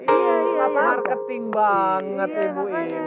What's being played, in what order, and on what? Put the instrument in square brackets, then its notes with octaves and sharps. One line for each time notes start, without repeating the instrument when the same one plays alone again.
[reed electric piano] G#4 A#4 C5 A#5 C6 D6